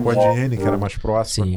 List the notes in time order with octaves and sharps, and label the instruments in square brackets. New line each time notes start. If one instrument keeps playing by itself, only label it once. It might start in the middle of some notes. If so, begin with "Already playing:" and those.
Already playing: [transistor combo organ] A#2
[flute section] C5 D#5 G5 A#5
[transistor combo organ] G2 [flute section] D4 G4 A#4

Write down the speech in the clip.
Com a Diene, que era mais próxima, Sim.